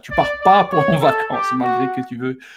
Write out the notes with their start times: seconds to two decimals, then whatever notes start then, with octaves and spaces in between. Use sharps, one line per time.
0.11 D5
0.41 D5
0.71 C#5
1.01 A4
1.33 G4
1.62 F#4